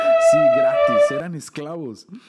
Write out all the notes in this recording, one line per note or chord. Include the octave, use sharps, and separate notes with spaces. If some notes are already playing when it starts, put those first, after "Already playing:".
Already playing: E5
D5